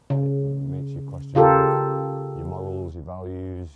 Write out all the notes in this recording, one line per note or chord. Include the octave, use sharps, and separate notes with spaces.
C#3
C#3 F4 G4 A4 A#4